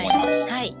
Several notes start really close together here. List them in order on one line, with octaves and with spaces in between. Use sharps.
G5 D4 G#5 B4 D#5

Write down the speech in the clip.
思います。はい。